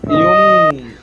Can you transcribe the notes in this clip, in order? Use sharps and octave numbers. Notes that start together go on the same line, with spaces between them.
D#5